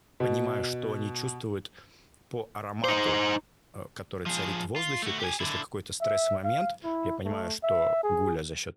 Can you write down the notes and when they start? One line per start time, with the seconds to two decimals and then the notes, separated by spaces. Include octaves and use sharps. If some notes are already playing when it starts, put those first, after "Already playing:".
0.20 B2
2.84 D#4 C5
4.26 F3 G#4
4.76 F4
5.02 A3 F#4
5.20 G4 G#5
5.40 D3 E4
6.01 E5
6.44 F5
6.84 E4
7.25 A3
7.63 E5
8.03 G#4